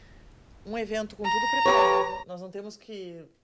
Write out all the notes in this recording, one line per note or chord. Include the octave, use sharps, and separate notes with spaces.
A#5
G4 B4 C#5